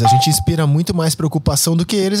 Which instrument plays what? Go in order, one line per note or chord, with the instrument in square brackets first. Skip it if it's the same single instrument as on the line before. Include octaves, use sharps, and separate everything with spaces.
[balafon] G5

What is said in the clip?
A gente inspira muito mais preocupação do que eles.